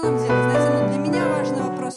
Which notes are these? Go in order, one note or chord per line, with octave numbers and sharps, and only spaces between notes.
B2 A4
B2 B4
D4 D5
G3
D3
B4
C5
D3
F#3 F#4